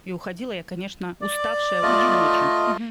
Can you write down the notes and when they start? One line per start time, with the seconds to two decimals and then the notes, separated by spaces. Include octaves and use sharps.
1.23 D5
1.82 A3 F4 D#5